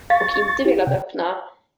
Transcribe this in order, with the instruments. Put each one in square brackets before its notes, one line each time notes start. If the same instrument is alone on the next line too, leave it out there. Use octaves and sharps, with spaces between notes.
[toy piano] F5 [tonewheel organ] C#6 A6
[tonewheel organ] E4 G4
C3 G5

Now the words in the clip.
och inte velat öppna.